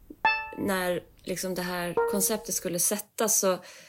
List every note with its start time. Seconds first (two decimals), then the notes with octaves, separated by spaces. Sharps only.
0.25 A5
1.97 A#4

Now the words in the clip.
när liksom det här konceptet skulle sättas så